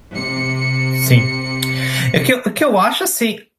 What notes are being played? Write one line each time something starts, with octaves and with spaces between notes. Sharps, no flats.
C3 C#7